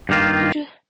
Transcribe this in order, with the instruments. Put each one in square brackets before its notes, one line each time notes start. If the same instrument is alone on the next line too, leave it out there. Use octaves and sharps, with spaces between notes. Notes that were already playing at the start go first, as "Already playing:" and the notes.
[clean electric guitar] G2 D#3 A#3 F4